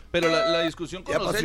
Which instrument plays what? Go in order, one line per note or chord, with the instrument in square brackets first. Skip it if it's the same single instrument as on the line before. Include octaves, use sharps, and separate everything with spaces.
[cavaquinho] E5